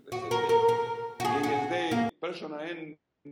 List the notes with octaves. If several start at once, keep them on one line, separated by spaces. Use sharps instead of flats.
F#4
A#4
A#4
A#4
F#4
G#4
F#4
A#3